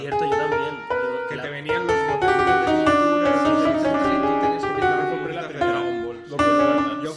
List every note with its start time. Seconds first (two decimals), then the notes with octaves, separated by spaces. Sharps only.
0.12 G#4
0.32 A4
0.52 A#4
0.90 B4
1.69 A#4
1.89 A4
2.08 G#4
2.22 F#4
2.28 G4
2.39 G4
2.47 F#4
2.67 D#4
2.86 D4
3.25 C#4
3.45 D#4
3.65 E4
3.74 D#4
3.85 C#4
3.94 D4
4.04 G4
4.23 G#4
4.43 G#4
4.63 G4
4.75 G4
4.82 F#4
5.61 F4
6.39 D4
6.59 C#4
6.78 D4